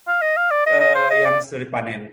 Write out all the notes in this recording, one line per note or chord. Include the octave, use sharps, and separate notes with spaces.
F5
D#5
F5
D5
D#5
D#5
C5
D#5
D5